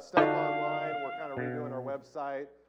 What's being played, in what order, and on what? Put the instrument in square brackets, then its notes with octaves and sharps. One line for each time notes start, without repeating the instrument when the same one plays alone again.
[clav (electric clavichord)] D3 D4 F#4 [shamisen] D#4 F4 A4 [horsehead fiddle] F5
[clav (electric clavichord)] B2